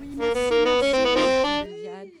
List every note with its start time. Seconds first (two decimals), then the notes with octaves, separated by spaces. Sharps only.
0.20 A#3
0.35 B3
0.51 A#3
0.66 B3
0.82 C#4
0.94 C4
1.05 B3
1.16 D#3 F3 C4
1.44 D4